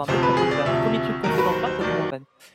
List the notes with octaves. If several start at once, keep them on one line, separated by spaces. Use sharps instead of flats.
D2 C3 F3 C5
B4
G#4
D5
D2 C3 F3 E5
D#2 D#3 F#3 A#4
B4
C5
C5
D#2 D#3 F#3 D5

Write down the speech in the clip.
un autre, on peut le faire. Premier truc qu'on fait dans le parc, ça tombe en panne.